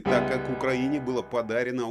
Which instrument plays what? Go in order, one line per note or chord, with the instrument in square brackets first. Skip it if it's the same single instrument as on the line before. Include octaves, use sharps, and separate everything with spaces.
[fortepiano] C#2 G3 G#3 B3 D#4 E5